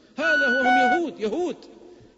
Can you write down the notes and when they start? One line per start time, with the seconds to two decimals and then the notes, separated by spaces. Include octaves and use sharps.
0.24 F#6
0.64 F#5